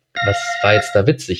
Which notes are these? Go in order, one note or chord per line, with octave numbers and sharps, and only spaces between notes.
F5 A#6